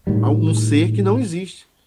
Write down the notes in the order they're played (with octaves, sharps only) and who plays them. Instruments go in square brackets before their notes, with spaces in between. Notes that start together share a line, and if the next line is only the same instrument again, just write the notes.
[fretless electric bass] A2 D#3 G3